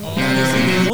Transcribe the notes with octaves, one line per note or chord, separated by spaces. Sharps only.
C3
A#2
F#3